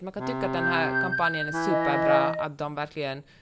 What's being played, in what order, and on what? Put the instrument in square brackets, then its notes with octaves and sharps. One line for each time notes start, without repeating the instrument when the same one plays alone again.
[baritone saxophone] C3
[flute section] G6
[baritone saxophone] E3
[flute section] D#5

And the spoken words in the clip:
Man kan tycka att den här kampanjen är superbra, att de verkligen